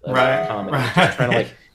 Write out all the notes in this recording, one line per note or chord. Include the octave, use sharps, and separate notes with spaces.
G#4 E5 F#5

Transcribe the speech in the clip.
Of Right, comedy. right. Just trying to like